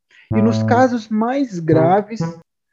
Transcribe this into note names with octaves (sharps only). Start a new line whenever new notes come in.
A2
C3
E3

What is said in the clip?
E nos casos mais graves,